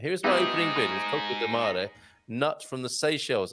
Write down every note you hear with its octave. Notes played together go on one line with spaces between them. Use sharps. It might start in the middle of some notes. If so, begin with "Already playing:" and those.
B3 D#4 E4 G4 G#4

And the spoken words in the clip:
Here's my opening bid with coco de mer, nut from the Seychelles.